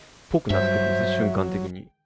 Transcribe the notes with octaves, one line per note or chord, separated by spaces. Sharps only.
G2 F#3 C5 E5